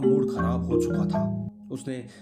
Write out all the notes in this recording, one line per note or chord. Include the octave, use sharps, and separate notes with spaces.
B2 A3 B3 G4
E2 F3 C#6 G6
D#4 F4 A#4
E3 G3
A2 G3 E5 A5